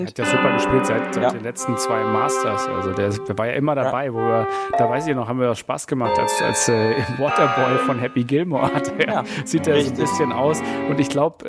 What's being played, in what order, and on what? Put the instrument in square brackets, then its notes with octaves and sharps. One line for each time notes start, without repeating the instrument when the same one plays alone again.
[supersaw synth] F#3 G3 C4 [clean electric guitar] D4 [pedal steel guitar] G#4 B4
[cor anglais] C4 [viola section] G4
[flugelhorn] G4
[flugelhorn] A4 [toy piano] F5
[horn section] A2 D5 A5 [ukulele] G#4 C5 A#5
[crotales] G6 G#6 D#7
[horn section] G3 A#3 [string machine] C#5 F5 [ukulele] G5 [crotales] D#6 E7
[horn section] B2 E3 F#3 [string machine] C4 A4 B4 [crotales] G6
[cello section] C#4 F4 F#4
G#3 A3 C4
F#2 D3 F#3 A#3 C#4
G2 F#3 B3 E4 G4
C#3 A#3 C#4 E4 G4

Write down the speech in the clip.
Super, hat ja super gespielt seit, seit ja. den letzten zwei Masters. Also der, der war ja immer dabei, ja. wo wir, da weiß ich noch, haben wir auch Spaß gemacht, als, als äh, im Waterboy von Happy Gilmore hat er, ja, sieht er so ein bisschen aus. Und ich glaube,